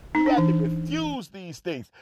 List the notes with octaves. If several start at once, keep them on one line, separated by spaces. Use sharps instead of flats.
D#4
D4
E3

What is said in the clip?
You have to refuse these things.